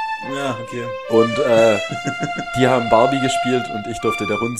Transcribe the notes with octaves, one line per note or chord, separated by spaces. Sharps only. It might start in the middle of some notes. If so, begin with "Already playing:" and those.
Already playing: A5
C5
C5
D5
E5
F5
D6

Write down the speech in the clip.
Ja, okay. und äh, die haben Barbie gespielt und ich durfte der Hund